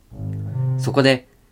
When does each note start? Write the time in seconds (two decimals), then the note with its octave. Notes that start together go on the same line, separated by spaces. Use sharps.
0.12 G#1
0.49 C3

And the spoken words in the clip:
そこで